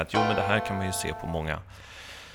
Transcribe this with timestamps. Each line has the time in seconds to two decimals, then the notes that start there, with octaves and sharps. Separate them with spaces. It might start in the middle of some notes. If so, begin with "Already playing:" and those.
0.14 A3 B3 F4 G5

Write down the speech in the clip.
att jo, men det här kan man ju se på många